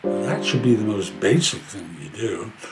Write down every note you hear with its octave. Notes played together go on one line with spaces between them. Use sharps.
G3 D4 F4 C5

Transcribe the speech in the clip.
That should be the most basic thing you do.